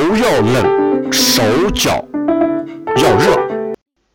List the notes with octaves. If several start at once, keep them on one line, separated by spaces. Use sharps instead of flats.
A4
A4
G4
G4
A4
G4
D4
C4
C4
B3
D4
E4
E4
A4
G4
F#4
A4
B4
G4
A3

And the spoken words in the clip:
要冷，手脚要热。